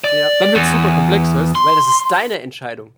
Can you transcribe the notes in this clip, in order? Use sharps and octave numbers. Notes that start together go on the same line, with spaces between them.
D5
E2
C6